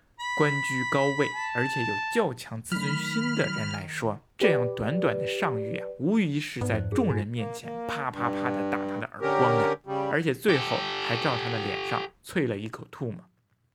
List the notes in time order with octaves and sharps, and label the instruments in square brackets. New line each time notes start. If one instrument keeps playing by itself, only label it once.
[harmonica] B5
[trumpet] A5
[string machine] D#3 [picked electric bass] F#3 A3 [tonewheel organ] B5 [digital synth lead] F6
[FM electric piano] G4 B4 D5
[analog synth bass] G#2 [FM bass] B3 [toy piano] D#4 B4 D5
[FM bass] F2 [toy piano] D#4 C5 D5
[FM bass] F#2 [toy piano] G#4
[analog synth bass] G#2 [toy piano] F4 F#4 G#5
[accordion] A#3
A#3
G2
D3 C#4 G4 A#4
C#3 G3
[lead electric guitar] G4 A4